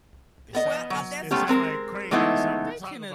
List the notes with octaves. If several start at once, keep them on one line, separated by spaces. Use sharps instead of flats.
B3 D#5
F#3
G#3 A3 B3 C#4 G4
G#3 C4 A#4
E3 G#3 A3 B3 D#4 E4